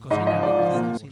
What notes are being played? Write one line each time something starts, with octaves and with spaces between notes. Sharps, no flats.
G#2 D#5
F3 D#5
G#2 D5
F3
A#2